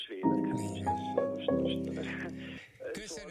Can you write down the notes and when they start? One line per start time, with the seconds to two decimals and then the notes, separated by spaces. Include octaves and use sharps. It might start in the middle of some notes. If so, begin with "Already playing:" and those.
0.23 G#1 G#2 E3 G3 A#5
0.87 G#5
1.17 C#5
1.48 F1 F2 E3 G3 C#5
1.57 C5
1.65 C#5